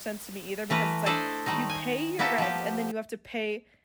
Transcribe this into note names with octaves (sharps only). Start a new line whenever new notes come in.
E3 A3 A#4 B4
D4 E4 A4 C5 D5 D#5
D#3 G3 A3 D#4
G#5
A#3 B3 E4 F#4 G4 A4
F3 G4